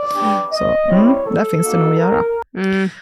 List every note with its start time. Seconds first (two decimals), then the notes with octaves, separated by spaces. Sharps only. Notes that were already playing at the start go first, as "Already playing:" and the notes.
Already playing: D5
0.12 B3 D4 G4
0.50 D#5
0.87 G3 C4 E4 G4 C#5
1.24 A4
1.61 A#3 D#4 F#4
1.98 A#4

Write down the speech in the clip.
Mm. Så mm, där finns det nog att göra. Mm.